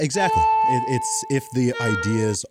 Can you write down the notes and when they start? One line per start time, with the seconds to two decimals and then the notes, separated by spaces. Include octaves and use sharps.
0.14 A4
1.73 A#4